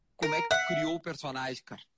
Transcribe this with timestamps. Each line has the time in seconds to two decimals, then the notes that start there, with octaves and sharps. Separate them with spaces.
0.23 A#4
0.51 E5 F#5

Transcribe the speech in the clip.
como é que tu criou o personagem, cara?